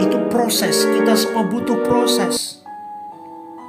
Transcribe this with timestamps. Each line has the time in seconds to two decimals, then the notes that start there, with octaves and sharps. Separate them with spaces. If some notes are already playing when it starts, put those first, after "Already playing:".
Already playing: E3 G3 A#3 D#4 G#4
0.56 A3 D4 G4 A#4 C#5
1.59 B3 D4 F#4 A#4 D5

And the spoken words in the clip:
Itu proses. Kita semua butuh proses.